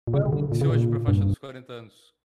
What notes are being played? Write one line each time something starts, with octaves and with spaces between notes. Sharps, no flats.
A#2
C#3
C#3
D3
A#2
C#3
A#2
G2